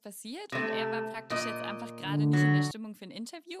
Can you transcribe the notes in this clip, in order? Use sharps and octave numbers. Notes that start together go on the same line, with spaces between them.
C3 A3
A#2 D#5
D3
F#3